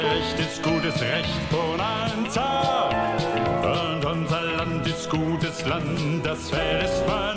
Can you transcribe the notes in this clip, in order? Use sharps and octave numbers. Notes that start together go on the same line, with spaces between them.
C3 A4 E5
D5 D#5
G#3 B4
D#3 G#3 C#4 F4
F#1 C#3 E4 G4 C#5 D5
F#2 C#4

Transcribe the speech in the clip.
Recht ist gutes Recht, Bonanza. Und unser Land ist gutes Land, das verlässt man